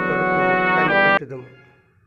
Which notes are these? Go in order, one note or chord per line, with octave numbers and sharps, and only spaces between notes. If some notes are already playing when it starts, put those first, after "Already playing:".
Already playing: E2 D3 F#3 F#4
G3 G4